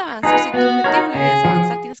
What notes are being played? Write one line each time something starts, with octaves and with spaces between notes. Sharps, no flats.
D#4 F4 G#4 B4
B3 F#4
D#4 A#4 C#5
C#3 G#4
F3